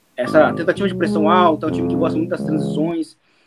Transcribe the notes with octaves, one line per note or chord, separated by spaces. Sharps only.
G#1 C3 D6
D2 B2 F#3
G#3
F2 B2 G3
C#2 E3 G#3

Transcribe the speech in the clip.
essa tentativa de pressão alta, é um time que gosta muito das transições,